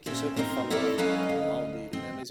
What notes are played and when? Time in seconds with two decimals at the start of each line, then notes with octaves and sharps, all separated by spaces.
0.06 A#2 C4 C#4 E5
0.36 B3 C4 D#4 A#4 C5
0.70 E4 A4 A#4 C#5 D5 E5
0.98 F#3 C#4 B4 D#5 F5 G#5
1.29 D2
1.93 C4